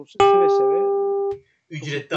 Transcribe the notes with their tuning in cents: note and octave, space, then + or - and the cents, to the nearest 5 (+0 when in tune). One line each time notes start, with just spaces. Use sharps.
G4 +25